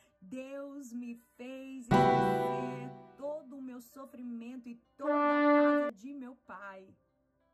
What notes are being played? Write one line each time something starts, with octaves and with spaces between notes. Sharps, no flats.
C#3 G3 A3 B3 E4 F#4 G4 B5
D4